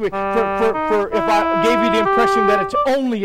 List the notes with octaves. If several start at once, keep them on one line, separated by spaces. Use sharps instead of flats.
G3
D#4
E4
G4
D5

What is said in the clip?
week for, for, for if I gave you the impression that it's only